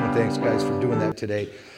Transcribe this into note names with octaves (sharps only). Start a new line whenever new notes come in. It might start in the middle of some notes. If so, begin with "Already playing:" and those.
Already playing: C#3 G3 B3 D4 G4
C#3 G3 B3 D4
E3 G3 A4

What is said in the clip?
one. Thanks, guys, for doing that today.